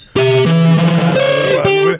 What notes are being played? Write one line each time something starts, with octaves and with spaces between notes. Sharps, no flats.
G4 E5
E3
E3 F3
C5 C#5
G4